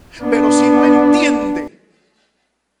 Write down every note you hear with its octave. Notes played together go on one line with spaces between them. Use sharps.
B3 D4